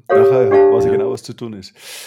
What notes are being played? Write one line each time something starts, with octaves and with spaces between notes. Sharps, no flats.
G4 A4 C#5 F5
D4 G4 D5 F5 A5